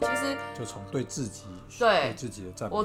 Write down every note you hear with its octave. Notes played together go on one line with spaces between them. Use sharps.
A#4 D5 F5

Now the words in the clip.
其实就从对自己对自己的赞美我。